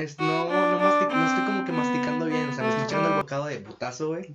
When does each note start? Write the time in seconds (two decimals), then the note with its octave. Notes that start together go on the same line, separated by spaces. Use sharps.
0.20 F#4
0.50 D4
0.80 D4
1.10 C4
1.71 B3
2.31 B3
2.61 A3
2.91 G3